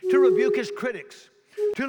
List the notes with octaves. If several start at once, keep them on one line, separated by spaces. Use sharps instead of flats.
F#4
G#4
G#4